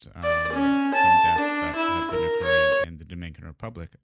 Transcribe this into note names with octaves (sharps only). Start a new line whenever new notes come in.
D5
C#4
A5
D4
E4
A#4
C#5